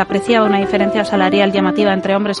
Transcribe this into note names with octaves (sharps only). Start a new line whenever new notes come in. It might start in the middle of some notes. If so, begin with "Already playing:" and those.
G4
F#4
G4
F#4
E4
E4
D4
E4
D4
E4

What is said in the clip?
aprecia una diferencia salarial llamativa entre hombres